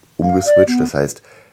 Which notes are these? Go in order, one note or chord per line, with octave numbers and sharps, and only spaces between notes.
F5
D5
B3